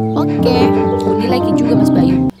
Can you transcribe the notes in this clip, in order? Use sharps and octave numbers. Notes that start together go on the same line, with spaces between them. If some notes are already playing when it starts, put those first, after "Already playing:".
Already playing: A2
D3
F2
A#4
A4
G2 G4
A4
G2
A#4
G2 A4
G2 F4
D#4
C3 D4
D#4
C3 D4
D#4
D#2 C4